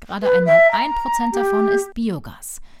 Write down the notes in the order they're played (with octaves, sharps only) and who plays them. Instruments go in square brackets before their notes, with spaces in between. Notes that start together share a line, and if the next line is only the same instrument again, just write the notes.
[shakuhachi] B4
E5
A#5
G4